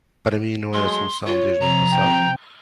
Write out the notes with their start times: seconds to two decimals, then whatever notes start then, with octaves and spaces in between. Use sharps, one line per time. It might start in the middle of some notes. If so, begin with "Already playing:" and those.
0.73 F#3 G#3 A3 C6
1.26 F4 C#5
1.60 C3 F3 A#5
1.93 G5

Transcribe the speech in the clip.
para mim, não era a solução desde o ano passado.